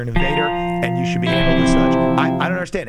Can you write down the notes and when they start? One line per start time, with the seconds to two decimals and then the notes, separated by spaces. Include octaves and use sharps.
0.16 F3 A#5
1.27 C3 E3 C4 E4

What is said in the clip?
an invader and you should be handled as such. I, I don't understand.